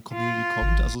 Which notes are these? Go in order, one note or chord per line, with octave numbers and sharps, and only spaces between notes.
F4
G#1